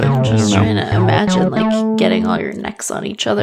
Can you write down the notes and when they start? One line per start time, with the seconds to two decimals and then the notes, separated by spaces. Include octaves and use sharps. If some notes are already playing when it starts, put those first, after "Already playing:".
0.03 C#3
0.15 C3
0.27 A2
0.39 G#2
0.92 G#2
0.97 A2
1.27 F#3
1.56 A3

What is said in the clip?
I, I I'm don't just know. trying to imagine like getting all your necks on each other.